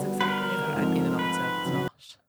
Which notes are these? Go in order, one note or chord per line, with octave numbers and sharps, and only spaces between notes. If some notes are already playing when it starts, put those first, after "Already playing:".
Already playing: D3 G3 B3 D4 F#4
B4
A#4
G#2 F3 A3 C4
B4
C#3 F#3